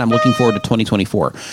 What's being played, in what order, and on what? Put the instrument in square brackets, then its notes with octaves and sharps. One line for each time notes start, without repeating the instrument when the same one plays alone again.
[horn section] D#5